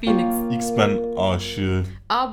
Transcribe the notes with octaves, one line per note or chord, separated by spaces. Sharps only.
A#3 F4 A#4 C#5 F5 G5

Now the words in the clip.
Phoenix. X-Men aşığı Aa